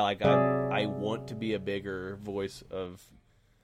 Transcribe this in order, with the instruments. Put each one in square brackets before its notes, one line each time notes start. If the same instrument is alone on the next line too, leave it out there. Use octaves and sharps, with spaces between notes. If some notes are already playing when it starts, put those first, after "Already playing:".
[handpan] C3 F#3 G#4 D5 E5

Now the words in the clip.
Like I I want to be a bigger voice of.